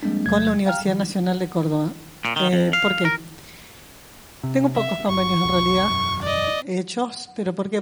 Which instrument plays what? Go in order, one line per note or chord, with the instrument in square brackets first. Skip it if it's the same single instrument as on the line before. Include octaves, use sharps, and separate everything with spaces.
[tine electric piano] F3 G3 G#3 A#3 C4 D4
E2 C3 F#3 A3 G#6
F5 G5 A#5 F6
D#3 F3
[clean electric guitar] A#2
D#3
F2
F5
A#4
[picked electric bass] C3
[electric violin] E5
[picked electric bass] G1 [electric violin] C#6
[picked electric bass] E1 B1
E1 F#2
[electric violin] D5 D#5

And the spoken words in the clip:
con la Universidad Nacional de Córdoba. Eh, ¿Por qué? Tengo pocos convenios en realidad hechos, pero ¿por qué?